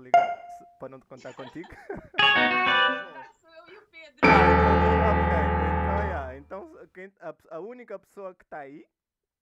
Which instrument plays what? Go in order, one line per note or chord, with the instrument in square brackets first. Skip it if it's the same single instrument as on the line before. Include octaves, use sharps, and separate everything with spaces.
[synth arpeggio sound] F5
[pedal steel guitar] G#4 C#5
B3 D#4 F#4
F#4
C4 B4 D5
[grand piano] D#1 F2 C#4 A4 D7